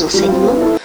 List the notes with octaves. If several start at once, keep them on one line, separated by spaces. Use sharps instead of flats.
G3
C4 F4
B3
E4 A4